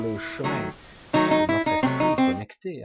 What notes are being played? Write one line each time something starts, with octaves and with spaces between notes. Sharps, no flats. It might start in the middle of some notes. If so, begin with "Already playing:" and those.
Already playing: E4
D#3 F#3 A3
D#3 F#3 A3 D#4
D#4
E4
D#4
C3 F#3 A3 C4
D#4
C4